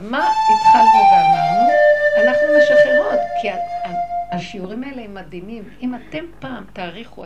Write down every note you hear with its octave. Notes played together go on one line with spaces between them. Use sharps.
A5
G5
G5
F5
F5
D5
F5